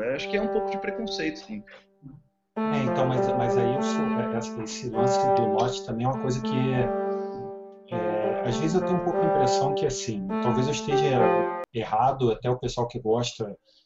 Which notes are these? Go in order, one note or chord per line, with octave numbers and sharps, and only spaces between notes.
G3
A3
F3
G3
G3
A3
G3
A3
A3
G3
F3
G3
A3
F3
G3
A3
G4
F3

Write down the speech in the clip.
Eu acho que é um pouco de preconceito, sim. É, então, mas, mas aí isso, é, esse lance do norte também é uma coisa que é, às vezes eu tenho um pouco a impressão que assim, talvez eu esteja errado, até o pessoal que gosta